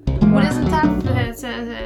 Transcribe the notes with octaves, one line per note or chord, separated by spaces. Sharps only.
C2
A#1 E3 G#3 A#3
B2
D#2 F#3
B1 F#3 A3 D4
F#2 A#2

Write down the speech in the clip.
ولازم تعرف